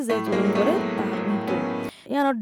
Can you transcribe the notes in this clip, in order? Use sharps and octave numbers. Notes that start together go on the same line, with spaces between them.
A2 A3
A2
G#3 A#3
F#3
A3 B3
A2
F#3
A2
F#3
A2
F#3 B3 C#4
A2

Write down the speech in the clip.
যে জুলুম করে তার উন্তু ইয়ানোর